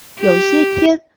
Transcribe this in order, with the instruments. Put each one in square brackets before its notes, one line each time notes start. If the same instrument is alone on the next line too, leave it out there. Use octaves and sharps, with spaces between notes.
[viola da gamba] G4